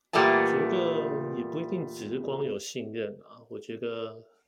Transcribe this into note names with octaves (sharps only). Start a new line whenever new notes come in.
E2 A#2 G3 A3 B3 A5